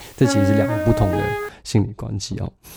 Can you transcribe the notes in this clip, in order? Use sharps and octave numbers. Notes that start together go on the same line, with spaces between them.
C#4
D#4
G#4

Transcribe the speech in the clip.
这其实是两个不同的心理关系哦。